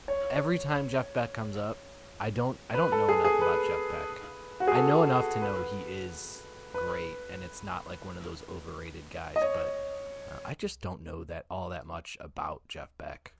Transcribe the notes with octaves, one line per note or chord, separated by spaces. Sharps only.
C#5
B4
A4
G#4
G#4
B4
F#4
G#4
A4
B4
B4
D#5
C#5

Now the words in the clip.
every time Jeff Beck comes up, I don't I don't know enough about Jeff Beck. I know enough to know he is great, and it's not like one of those overrated guys. But uh, I just don't know that all that much about Jeff Beck.